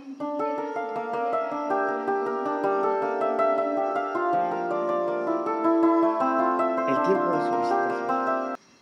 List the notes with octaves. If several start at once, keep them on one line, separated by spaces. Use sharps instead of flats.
D4
A4
A#4
F5
A#3
A#3
E5
D4
G4
A#4
G4
A#4
D4
G3
A4
A#3
E5
E5
E5
G4
F5
F4
F3
A#4
D5
D5
A#3
E4
A4
E4
E4
A3
C4
F4
E5
C5
D4
F4
A#3
A#4
G4
A#3
C4
E5